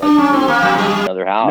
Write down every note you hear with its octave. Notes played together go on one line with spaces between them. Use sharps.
D4
C#4
C4
A#3
F#3
G3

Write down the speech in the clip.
Like he moved to another house.